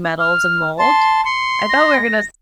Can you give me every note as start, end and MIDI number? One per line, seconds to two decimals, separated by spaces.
0.19 0.68 89
0.79 1.21 81
0.79 1.24 84
1.25 1.95 84
1.25 1.60 97
1.70 2.25 94